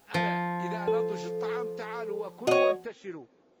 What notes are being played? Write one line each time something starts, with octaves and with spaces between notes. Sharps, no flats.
F3
A4
F#4 C#5 D#5